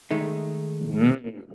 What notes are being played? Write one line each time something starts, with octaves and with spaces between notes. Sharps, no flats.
D#3 G#3 A3 D#4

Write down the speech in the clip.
Mm.